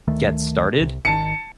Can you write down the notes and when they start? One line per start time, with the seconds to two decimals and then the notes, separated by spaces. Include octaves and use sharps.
0.08 D2 D#3 A3
0.80 C2
1.05 G#1 D#3 A5 C#7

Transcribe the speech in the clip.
get started.